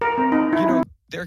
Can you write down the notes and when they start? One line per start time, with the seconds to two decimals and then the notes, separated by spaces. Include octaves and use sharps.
0.01 A#4
0.18 C4
0.32 D#4
0.53 E4
0.69 C4